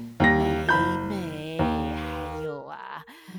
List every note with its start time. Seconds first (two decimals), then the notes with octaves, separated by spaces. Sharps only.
0.20 D#2 G3 A#6
0.69 F#1 B5 G6
1.59 D#2